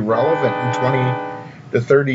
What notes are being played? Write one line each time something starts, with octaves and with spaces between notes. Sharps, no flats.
D4 D#4 G#4 B4 G5 A5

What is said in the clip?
relevant in 20 to 30